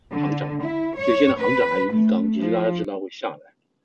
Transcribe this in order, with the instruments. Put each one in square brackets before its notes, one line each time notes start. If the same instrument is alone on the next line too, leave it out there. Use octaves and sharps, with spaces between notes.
[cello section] D3
E4
C#5
B4
A3
F3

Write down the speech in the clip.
行长，所以现在行长还是易纲，只是大家知道会下来。